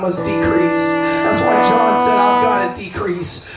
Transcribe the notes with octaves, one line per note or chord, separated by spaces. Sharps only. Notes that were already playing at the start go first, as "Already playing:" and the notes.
E3 D4
B3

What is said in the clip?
must decrease. That's why John said I've got to decrease